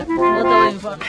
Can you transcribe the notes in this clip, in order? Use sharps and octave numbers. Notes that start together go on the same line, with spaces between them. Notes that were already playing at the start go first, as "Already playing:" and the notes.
E4
C3 F4
C3 F4